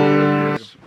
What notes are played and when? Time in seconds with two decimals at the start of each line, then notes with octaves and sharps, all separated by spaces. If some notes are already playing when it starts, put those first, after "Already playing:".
Already playing: D3 G3 D4 A4